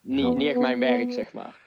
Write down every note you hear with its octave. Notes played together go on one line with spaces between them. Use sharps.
B3
B3
B3